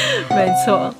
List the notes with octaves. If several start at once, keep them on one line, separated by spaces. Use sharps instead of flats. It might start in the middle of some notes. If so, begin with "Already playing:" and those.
Already playing: C3
C3 F#5
E5
F#5
C4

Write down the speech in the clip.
没错。